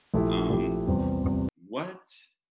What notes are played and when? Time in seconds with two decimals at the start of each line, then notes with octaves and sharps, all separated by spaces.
0.13 A#1 A#2 A3 E4 G4
0.50 A#1 A#2 A3 E4 G4
0.87 E2 C3 G3 C4
1.23 E2 C3 G3 C4